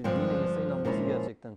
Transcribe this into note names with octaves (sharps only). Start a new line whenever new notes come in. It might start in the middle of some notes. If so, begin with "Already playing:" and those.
G2 D3 F3 G#3 C4
A#2 F3 G#3 C#4 E4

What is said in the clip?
dine insan inanması gerçekten